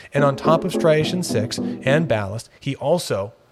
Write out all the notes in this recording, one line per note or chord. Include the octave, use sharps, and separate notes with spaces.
A3 C4 F4 G#4 C#5
A3 C4 F4 G#4 C#5
A3 C4 F4 G#4 C#5
A#2 G3 B3 E4
A#2 G3 B3 E4
A#2 G3 B3 E4
A#2 G3 B3 E4